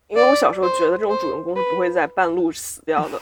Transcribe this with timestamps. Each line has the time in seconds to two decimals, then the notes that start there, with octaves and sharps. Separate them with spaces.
0.16 D5
0.63 C5
1.10 C5
1.56 B4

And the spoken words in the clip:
因为我小时候觉得这种主人公是不会在半路死掉的。